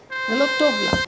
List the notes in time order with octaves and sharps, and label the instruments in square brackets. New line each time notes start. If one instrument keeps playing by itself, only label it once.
[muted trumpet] C5